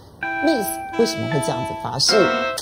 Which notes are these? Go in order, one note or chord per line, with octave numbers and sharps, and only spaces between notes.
E4 G5
E4
A5
A#3 B3 D#4 F#4 C5 E5 F5